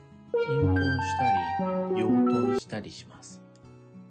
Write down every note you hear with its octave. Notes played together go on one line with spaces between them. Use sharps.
A#4
F#2
G6
A5
G5
A#5
F#3
F#4
B3
E6
G4